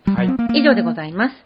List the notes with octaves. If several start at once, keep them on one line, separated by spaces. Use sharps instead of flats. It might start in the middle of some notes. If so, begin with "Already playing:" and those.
G3
F#3
C4
A#3
A#3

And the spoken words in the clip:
はい。以上でございます。